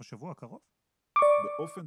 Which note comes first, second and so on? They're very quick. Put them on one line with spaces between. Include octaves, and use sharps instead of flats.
D6 C#6 D5